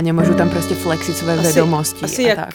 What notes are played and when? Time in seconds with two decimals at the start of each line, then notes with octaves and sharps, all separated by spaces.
0.20 F#2 G3 A4 D5 D#5